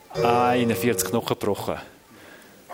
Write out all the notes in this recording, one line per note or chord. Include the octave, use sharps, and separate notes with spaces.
G2 A#2 F#3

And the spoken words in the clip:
41 Knochen gebrochen.